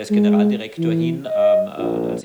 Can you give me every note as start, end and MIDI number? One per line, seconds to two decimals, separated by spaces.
0.11 0.53 56
0.78 1.12 52
1.26 1.60 75
1.77 2.16 34